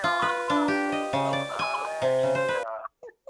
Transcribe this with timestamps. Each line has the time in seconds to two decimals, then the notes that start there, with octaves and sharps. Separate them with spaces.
0.04 F4
0.22 B4
0.50 D4
0.68 G4
0.92 D#5
1.13 C#3
1.33 D5
1.59 G#5
2.02 C3
2.23 C#3
2.35 C5
2.49 B4